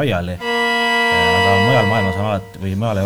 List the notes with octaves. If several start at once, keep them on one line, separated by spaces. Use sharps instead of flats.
A#3 B5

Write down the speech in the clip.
laiali, äh, aga mujal maailmas on alati või mujal